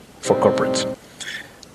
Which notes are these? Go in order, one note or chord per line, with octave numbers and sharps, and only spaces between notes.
F#2 A2 C3 G3 C4 D#4